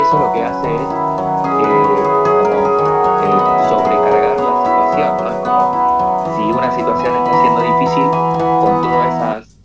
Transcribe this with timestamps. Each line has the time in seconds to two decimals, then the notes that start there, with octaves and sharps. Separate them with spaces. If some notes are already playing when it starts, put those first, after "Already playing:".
Already playing: E4 B4
0.11 F#3
0.37 C#4
0.64 D#3
0.90 E4
1.18 F#3
1.44 C#4 G#4
1.64 B4
1.71 D#3
1.84 C#5
1.98 E4
2.04 G#4
2.25 F#3 G#4
2.45 A#4
2.52 C#4
2.65 G#4
2.78 D#3
2.85 F#4
3.04 F#3 C#5
3.25 D#5
3.31 B3
3.39 F#5
3.45 E5
3.58 E4
3.64 F#5
3.78 A#4
3.85 F#3 G#4
4.11 F#3 A#4
4.38 B3 C#5
4.65 E4 E5
4.92 F#3
5.18 F#3
5.45 B3 F#5
5.73 E4
5.99 F#3
6.25 E3
6.53 B3
6.79 E4
6.99 G#5
7.05 E3 F#5
7.26 B5
7.33 E3 A#5
7.59 B3 B5
7.86 E4 A#5
8.13 E3 G#5
8.34 G#5
8.39 E3 F#5
8.66 B3 F#5
8.83 B5
8.93 E4 A#5